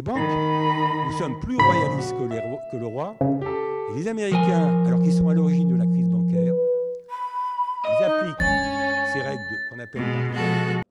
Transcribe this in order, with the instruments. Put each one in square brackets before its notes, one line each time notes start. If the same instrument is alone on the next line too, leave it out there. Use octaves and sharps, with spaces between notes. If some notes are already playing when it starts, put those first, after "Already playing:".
[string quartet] D#3 B5
[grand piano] A#1 C#3 C5 [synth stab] G#2 B5
[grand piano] F#4
E5
[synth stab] C#3
[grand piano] G4 A4
[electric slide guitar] F3 A#4 G#5
[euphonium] B4
[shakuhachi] B5
[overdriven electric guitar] D#5
[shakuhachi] D#4
[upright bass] G2 G#3 [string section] C#4 [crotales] A6
[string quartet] B2 G#3
B2 F3 G#3 F#4 A4